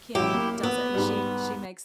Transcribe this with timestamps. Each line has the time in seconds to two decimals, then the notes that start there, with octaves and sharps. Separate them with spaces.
0.15 A1 F#3 E4 G4
0.33 A#3
0.63 B3
0.94 G#2 G3